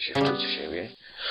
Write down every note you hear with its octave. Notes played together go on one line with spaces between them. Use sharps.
C#3
G3
B3